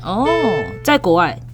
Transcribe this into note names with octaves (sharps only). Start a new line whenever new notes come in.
A4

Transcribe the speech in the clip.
哦，在国外？